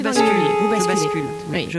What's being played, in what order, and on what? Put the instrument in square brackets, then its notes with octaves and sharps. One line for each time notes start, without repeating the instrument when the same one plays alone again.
[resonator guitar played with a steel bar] C#4 A4 [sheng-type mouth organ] G#4